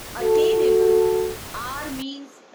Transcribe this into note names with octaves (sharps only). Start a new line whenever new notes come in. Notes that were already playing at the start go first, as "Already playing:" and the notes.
F#4 A4